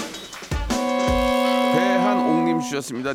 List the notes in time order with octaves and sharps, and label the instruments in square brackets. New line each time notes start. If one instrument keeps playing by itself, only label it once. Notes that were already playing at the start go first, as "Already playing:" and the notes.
[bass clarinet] B3 [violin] C5 C#5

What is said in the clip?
배한옥님 주셨습니다.